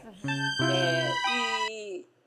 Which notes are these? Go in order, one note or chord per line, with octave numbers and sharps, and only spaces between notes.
C#3 A5 G6
C3 E4 F4
B5
G5 D#6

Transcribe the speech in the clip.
Eh, y,